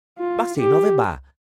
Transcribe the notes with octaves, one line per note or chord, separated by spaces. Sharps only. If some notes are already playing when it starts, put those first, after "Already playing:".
F4
G4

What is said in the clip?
Bác sĩ nói với bà,